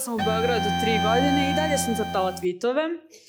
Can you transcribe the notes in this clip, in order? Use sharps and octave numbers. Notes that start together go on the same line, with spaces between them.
F2 G5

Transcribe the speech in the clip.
sam u Beogradu tri godine i dalje sam crtala tweetove,